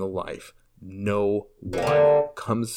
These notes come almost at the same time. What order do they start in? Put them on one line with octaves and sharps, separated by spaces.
E3 A#3 G3 D3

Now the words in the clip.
the life. No one comes